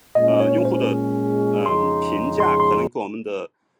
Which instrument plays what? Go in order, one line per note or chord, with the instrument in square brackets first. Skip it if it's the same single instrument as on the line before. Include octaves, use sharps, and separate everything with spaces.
[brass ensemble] A#2 G#3 C#4 [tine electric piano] D#5
[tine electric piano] C#5
C5
[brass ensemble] F2 C#3 G#3 D#4 [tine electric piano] C6
[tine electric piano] C6
C6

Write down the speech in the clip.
呃，用户的嗯评价可能跟我们的